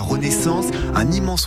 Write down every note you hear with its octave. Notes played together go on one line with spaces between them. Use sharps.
G#3 E4
G#3 E4
C3
F4
B3
C3
C3
E3
C3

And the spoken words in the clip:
Renaissance, un immense